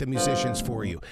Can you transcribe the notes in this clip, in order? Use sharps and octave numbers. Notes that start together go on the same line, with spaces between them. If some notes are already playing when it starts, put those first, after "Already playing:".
D3 F3 G3 B3
A1